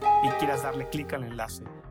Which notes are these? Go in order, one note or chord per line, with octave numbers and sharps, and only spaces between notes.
G#4 E5 G#5
G4 G#4 D#5
A#4